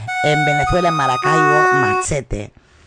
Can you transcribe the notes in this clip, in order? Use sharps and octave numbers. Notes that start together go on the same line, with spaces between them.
F#5
D#6
F#4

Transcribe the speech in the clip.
En Venezuela, en Maracaibo, machete.